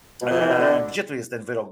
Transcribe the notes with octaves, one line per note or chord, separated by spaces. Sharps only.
B2
F2
E3
B2
D3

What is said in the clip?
gdzie tu jest ten wyrok?